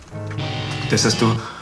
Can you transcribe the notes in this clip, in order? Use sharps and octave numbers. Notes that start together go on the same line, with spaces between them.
G#2 D#3 A3
B1 B2 D3 G4
E2 G6 A6
F#3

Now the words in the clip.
das heißt, du